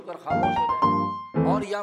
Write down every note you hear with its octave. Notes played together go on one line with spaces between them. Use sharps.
G2 F3 A#3 F5
G5
A#5
C6
G2 F3 A#3 C6
F2 E3 A3 C4